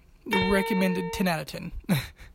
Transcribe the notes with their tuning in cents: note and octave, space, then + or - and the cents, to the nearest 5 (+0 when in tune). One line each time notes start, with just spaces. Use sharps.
A#4 -40